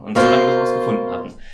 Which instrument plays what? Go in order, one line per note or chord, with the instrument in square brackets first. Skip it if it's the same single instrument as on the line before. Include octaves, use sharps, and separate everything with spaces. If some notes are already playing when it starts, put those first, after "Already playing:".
[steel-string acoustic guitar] B2 A#3 F4 C5